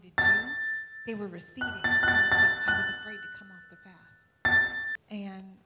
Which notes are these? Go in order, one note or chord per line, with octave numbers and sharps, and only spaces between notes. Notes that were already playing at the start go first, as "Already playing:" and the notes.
A6
F#6
A6
F#6
A6
A6
F#6
A6